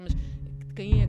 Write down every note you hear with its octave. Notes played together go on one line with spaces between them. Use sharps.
C#3
A#2